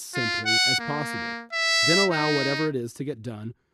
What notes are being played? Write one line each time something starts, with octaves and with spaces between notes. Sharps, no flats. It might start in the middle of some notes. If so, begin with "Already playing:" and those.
F4
F#5
A#3
E5
D#4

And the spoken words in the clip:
simply as possible? Then allow whatever it is to get done